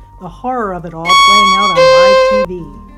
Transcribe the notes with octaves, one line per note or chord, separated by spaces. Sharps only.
C#6
C5